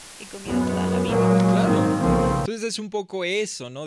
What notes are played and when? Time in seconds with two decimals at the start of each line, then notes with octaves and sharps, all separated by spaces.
0.45 F#2 G#3 B3
1.08 A#2 F#3 G#3 A#3
1.62 G#2 D#3 A#3 C4
1.99 B1 C#3 F3 A#3 C4